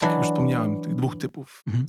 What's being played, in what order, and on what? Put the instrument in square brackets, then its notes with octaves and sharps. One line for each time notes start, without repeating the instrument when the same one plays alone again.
[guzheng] E3 F#3 D4